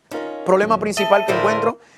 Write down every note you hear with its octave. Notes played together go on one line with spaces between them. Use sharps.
C#4 D#4 F4 A#4
D#1 F#3 G#4
A4 E5 D#6 B6 D#7
A2 D3 E4 G#4 A#4 C5 F5 A6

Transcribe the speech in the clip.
problema principal que encuentro